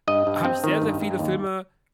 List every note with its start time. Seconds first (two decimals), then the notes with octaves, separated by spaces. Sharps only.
0.08 G2 D#5
0.27 G2
0.45 C4
0.64 D#3
0.82 G2
1.01 G2
1.19 D#2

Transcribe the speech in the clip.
habe ich sehr, sehr viele Filme